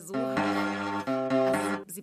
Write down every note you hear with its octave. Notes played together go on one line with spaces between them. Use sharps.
C3
G2
C3
C3
G2